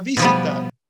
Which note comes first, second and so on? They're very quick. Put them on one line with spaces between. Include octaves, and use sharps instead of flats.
B2 F3 G3 B3